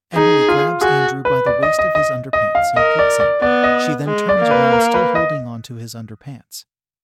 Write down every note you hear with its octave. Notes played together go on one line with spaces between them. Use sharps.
D#4 G#4
F4
F#4 G#4
B4
D5
D#5
D#5
D#5
D#5
F5
A#4 D#5
D5
D5
B3 D5
D#5
G#3
D5
A#3
B4
A#4
B4
D#5